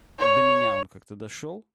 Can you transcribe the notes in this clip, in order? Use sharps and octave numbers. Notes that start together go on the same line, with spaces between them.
C#5